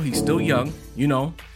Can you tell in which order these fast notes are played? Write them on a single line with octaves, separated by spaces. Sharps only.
F#2 A2 D3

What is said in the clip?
He's still young, you know.